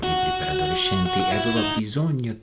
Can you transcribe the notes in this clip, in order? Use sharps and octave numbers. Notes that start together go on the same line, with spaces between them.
F#4
F#4
F#4
E4
D#4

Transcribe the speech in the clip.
libri per adolescenti e aveva bisogno